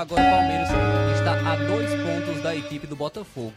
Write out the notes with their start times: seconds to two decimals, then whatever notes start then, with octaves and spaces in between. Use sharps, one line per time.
0.17 F2 G3 C#4 F#5
0.69 G#2 E3 D4 D#4 G#4